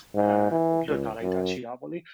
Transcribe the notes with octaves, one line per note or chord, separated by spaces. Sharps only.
G#2
E3
C#2
F#2